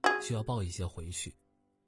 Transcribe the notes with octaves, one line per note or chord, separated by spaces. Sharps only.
F#4 G#4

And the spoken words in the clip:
需要抱一些回去。